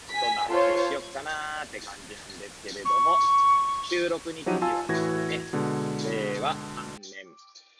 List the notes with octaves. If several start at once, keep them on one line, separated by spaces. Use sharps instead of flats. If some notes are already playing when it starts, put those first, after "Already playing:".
G#5 B6
F4 A4 C5 C#5
C#6
F3 F#3 D#4 G4 F#5 D#7
F4 G#5 A5 E6
A2 E3 F#4 G#6 A#6
B2 D3 G#3